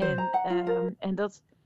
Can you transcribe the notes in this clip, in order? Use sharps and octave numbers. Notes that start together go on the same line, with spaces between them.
C5
A#5
F#5
F4
A#4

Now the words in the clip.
En, um, en dat,